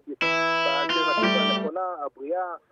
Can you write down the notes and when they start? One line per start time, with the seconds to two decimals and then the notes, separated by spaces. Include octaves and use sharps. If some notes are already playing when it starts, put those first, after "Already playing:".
0.22 E3 E4
0.90 F4
1.17 A3
1.24 G3 G4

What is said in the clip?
באלטרנטיבה הנכונה, הבריאה,